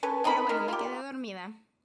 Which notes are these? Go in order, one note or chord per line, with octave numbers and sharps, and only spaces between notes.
C#4 A4 B4
C4 D#4 A#4 B5
A#4
F4 G4